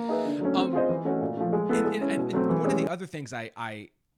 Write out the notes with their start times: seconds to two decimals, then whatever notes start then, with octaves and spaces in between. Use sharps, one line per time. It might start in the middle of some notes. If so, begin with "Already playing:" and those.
Already playing: A#3
0.09 D#4 G#4 B4 E5
0.25 D3
0.40 F#3 A3 C#4
0.57 C4
0.73 F4 G#4 C5 D#5
0.89 E3
1.05 A3 C#4 F#4
1.21 A#2
1.37 F3 A3
1.53 G#3
1.69 B3 E4 A4
1.85 G#3
2.01 C#4 E4
2.17 B2
2.33 F#3 A3 C4
2.49 E3
2.65 G#3 C#4 E4 G4